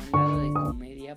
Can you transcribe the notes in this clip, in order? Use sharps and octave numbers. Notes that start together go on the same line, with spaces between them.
D3 C#6
D#6